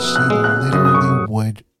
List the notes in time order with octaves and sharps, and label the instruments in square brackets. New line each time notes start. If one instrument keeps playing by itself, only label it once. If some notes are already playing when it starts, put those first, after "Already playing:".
Already playing: [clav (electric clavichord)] B2 B3 [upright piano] D#6 E6 F#6
[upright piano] F#6
[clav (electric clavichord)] G#3
[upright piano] F#6
[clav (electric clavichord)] F#2 [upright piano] D#6
[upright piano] D#6
C#6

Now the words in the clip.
she literally would